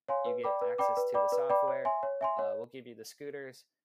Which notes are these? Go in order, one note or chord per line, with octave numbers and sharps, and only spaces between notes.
C#5 F5 G#5 C6
B4
D5 G5 B5 D6
B4
D5 G5 B5 D6
B4
D5 G5 B5 D6
B4
D5 G5 B5 D6
C#5
E5 G#5 C6
C#5
E5 G#5 C6
C#5